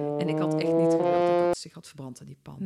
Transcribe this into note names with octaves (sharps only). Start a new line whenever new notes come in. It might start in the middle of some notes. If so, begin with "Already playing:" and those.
Already playing: D3
D#3
E3
F3